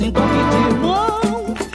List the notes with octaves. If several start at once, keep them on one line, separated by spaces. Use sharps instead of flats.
A2 E3 B3 D4